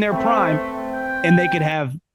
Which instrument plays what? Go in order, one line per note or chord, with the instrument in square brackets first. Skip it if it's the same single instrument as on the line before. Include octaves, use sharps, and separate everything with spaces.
[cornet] A3 [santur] C4 B4
[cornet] G5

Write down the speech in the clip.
their prime, and they could have